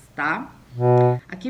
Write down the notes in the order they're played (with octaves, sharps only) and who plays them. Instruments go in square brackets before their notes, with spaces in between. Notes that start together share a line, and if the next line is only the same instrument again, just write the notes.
[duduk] B2